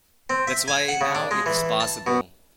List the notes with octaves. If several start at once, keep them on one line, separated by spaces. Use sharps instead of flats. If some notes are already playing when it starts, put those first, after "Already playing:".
C4
E5
G#5
F#5
C#3
D4
G#3
E3
A5
B2